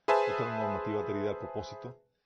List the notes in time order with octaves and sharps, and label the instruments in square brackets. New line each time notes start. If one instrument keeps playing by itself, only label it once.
[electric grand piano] G#4 B4 C5 E5 G#5 A5